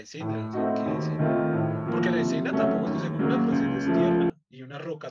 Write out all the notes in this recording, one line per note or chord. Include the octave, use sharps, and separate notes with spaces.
A2
A3 C4 D#4 F#4
D#2
D#3 A3 C4 F4
A2
F3 A#3
C3
F#3 A3 C#4
D#2
C#3 F#3 A#3
C#2
C#3 F3 A3